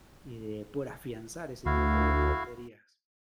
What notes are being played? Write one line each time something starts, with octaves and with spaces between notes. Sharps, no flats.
D2 E4 F#4 F5